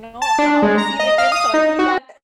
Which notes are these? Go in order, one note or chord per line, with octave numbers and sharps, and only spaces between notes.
A5
D4
G#3
A#5
D#5
F5
D#6
D#4
F#4